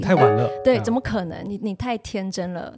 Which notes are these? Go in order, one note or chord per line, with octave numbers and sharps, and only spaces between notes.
G#4 C#5 D5 F#5